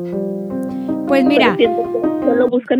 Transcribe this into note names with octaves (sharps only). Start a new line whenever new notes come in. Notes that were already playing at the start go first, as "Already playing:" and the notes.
Already playing: F3
G3
C4
C4
D#4
F4
D#4
G4
F4
F4
D#4
C4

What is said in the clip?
Pues mira, que solo buscan